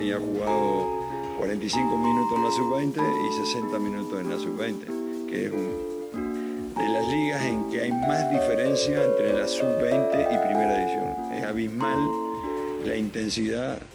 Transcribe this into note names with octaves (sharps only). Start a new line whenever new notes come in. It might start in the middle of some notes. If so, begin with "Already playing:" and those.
Already playing: A#3 D#4 G#4
C#4 F#4 A4 G#5 A#5
C#4 F4 G#4
A#3 D#4 G4 G#5 A#5
A#5 C6
C#4 F4 G#4 A#5 C6
A3 D4 F#4 A4 A5 B5
B3 D#4 G#4
A3 D4 G4
B3 E4 G4
D4 F4 A4
A#3 D4 F#4
C#4 F#4 A4 G#5 A#5
A3 C#4 E4 G4
G5
B3 D4 G4 E5 F#5
C#5 D#5
C#4 F#4 A4 C5 D5
B4 C#5
B3 D4 F4 G#4 C5 D5
C#5 D#5
C#4 F4 A4 D5 E5
D#5 F5
G5
E5 F#5
C#4 F4 A4 F#5 G#5
A#3 C#4 F4
A#3 C#4 E4 A4 A#5 C6
D4 F#4 A4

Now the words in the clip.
y ha jugado 45 minutos en la sub-20 y 60 minutos en la sub-20, que es de las ligas en que hay más diferencia entre la sub-20 y primera división. Es abismal la intensidad